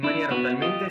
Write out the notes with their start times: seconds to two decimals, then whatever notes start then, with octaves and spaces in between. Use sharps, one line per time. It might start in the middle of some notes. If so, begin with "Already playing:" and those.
0.03 D4 E4
0.31 B3 F#4
0.61 F4 G4 D#5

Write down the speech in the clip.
maniera talmente